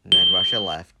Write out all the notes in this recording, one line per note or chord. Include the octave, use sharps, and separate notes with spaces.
G7